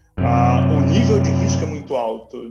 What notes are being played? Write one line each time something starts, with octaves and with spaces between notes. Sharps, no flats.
F#2 C3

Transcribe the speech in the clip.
Uh, o nível de risco é muito alto.